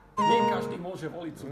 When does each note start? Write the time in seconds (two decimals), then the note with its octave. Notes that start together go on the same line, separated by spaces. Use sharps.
0.17 G#3 A#5 C6
0.29 A#3
0.39 G#3